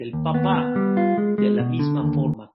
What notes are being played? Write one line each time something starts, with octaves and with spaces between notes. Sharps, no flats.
D#2
B3
B3
G3
F4
G#3
G#3
B2
D3
D#2